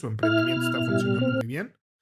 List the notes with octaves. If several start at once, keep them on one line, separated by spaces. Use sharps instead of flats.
E4 F6
B2
G3
C4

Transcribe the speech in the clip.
Su emprendimiento está funcionando muy bien.